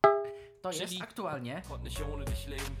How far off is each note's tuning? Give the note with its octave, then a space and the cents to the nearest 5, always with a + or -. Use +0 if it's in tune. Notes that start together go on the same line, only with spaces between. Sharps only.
G#4 -45 E5 +0